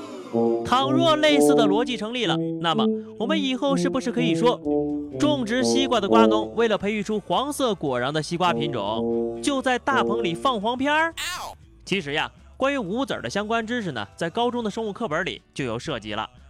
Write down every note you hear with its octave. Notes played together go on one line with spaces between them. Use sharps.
A#2
C3
D3
E3
A3
G3
F3
E3
D3
C3
A#2
A2
A#2
A#2
A#2